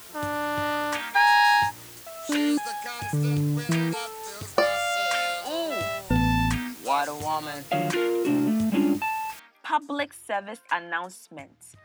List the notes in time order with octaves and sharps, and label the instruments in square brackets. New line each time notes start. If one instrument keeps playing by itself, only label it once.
[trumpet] D4
[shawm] G#5 [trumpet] A#5
[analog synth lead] E5
D4
G#5
G#5
D3
E3
A4
[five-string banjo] D5 [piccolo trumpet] F5
[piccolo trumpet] E5
[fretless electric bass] A1 [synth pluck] B3 [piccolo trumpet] A5
[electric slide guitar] D3 D#3 F3 F#3 C#5 F5
F4 A#4
A2 C3 D4 F#4
A3
G3 G#3 C#4 D4 F4
A5